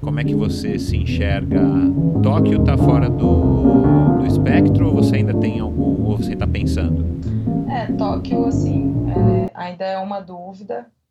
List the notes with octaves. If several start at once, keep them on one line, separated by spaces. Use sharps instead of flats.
D2
D3 F3 G#3
F2
C#3 F3 A#3
E1
E2 C3
F#1
F#2 D3 G3 A#3
F#2
C#3 E3
G#2
D#3 G#3 C4
E1
D2 C#3 F3
F1
E2 C3 F3
C2
B2 G3 A#3 C#4
D2
C3 F3 A#3
G1
G2 D3 G3 A#3
A1
A2 F3 G#3 C#4
G#2
F3 A3 D4 F4
D#2
C#3 F#3 A#3 D4
A2
F#3 A#3 D4 F4
E1
D#2 D#3 G3 C4
E2
C3 F3
A2
E3 G3 A#3 C#4
A#2
F#3 A#3 C#4
F2
C3 F3 A#3 C#4
G1
F#2 C#3
A#1
A2 F#3